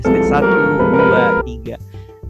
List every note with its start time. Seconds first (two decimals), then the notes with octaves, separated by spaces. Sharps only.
0.05 C2 C3 F3 G#3 B3 A4
0.42 A#4
0.79 C2 C3 F3 G#3 B3 B4
0.93 A#4
0.99 B4
1.17 A#4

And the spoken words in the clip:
Stage 1, hmm. 2, 3.